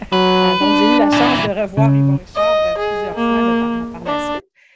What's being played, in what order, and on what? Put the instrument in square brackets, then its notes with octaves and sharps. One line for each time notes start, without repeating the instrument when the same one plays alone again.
[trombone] F#3 [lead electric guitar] B4
[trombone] D4
[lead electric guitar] A#2 E3
[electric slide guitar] C#3
[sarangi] D#5
G#4
A#3
D4